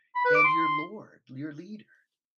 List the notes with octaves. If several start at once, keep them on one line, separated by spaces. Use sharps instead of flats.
B5
B4
D6
C6